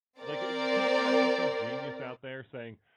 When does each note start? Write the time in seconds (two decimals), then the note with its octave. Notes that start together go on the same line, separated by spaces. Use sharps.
0.21 C4 A#4 D5